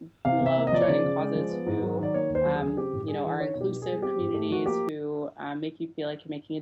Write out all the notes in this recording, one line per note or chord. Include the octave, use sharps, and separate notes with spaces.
C3 F5
C3 E5
A#3
D#5
F3 D5
C#5
C#3 D5
C#3
G#3
F3
B3
G#2
F#3
D#3 D5
A#3 C#5
D#2
C5
F#3
G#4
C#3
G#4
C4 G4
A2
G3 G#4
E3
D#4 C#5
B2
G4
B3
G#4
G3
C4 G4
G#2
A3
F3 F#4
A#3 G4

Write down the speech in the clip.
love joining causes who, um, you know, are inclusive communities who um, make you feel like you're making a